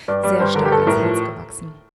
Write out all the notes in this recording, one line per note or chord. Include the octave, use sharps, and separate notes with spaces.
G2 D5
G3 D5
G2 C5
D3 A#4
G4
G2 A4
A2 A#4
F3